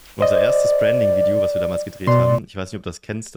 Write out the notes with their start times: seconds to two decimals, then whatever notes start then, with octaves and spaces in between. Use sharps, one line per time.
0.21 C5 D5 D#5
2.07 B2 D5 C6